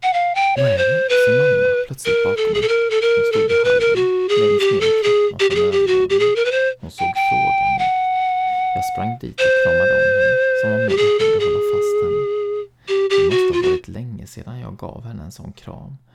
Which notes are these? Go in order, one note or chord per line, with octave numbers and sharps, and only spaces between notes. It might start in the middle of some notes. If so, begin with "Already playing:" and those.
F#5
F5
G5
C#5
C5
B4
A#4
A4
G#4
A4
A#4
A4
A#4
A4
A#4
B4
A#4
F#4
G#4
G4
A4
G#4
G4
G4
G#4
G4
F#4
G4
G#4
A#4
B4
C5
G5
G5
F#5
C5
G4
G#4
A4
G#4
G4
G4
F#4
F4
F#4